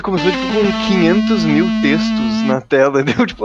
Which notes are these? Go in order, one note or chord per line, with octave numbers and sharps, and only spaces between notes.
D4
C4
A3
A3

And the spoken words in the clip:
começou, tipo, com 500 mil textos na tela. Deu, tipo,